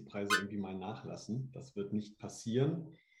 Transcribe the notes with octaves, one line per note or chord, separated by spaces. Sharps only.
C6 D#6 E6 F#6 G6 A6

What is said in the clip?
Preise irgendwie mal nachlassen. Das wird nicht passieren.